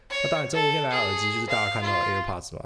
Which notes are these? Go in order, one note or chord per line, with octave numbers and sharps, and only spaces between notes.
C#5
A4
G#4
F5
F4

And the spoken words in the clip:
那当然，真无线蓝牙耳机就是大家看到的 AirPods 嘛。